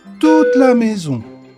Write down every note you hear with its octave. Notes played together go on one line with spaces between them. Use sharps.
B4